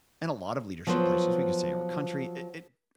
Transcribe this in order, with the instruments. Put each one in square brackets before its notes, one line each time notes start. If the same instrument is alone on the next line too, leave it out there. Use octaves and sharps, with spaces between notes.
[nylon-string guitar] F3 F#3 B3 F4 C5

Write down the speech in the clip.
in a lot of leadership places. We could say our country it, it